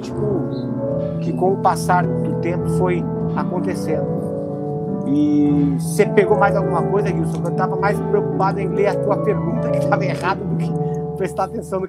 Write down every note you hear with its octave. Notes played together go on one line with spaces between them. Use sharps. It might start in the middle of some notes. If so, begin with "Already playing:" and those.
Already playing: C#2 B2 A3 C#4
C#2
C#4
B2
A3
C#5
E2 D5
E2
B2
A3
E2
E2
B2 B4
A3
E2
E2 A4
B2
A3
A1
G3
G2
D3 B4
A1 C#5
B4
C#5
G3
C#5
G2
D3
A1
G3
G2
D3
E2
E2
D3
A3 E5
E5
E2
C#5
E2
D3 G4
A3
E2
E2
D3
A3
E2 F#4
G4
A3
A4
C#3 G4
E3 F#4
E2
A4
A3
B4
C#3 C#5
E3 D5
C#6
E2 B5
A3 E5
D5
C#3 C#5
D5
E3
E1
F#3
E2
D3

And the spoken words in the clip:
tipo que com o passar do tempo foi acontecendo. E você pegou mais alguma coisa, Gilson? Que eu estava mais preocupado em ler a tua pergunta que estava errada do que prestar atenção no